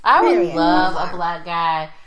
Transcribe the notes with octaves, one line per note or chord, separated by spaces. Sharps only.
F4
D#4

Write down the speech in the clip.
I would Period. love a black guy